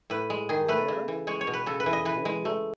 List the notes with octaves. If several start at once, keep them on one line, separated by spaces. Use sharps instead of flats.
A2 B4
G#3
D#3 G#4
A3 B4
C#3
E3
G#3 C#5
C#5
B2
B4
C#3 A4
B4
E3
D#5
E3 B4
G#3
A3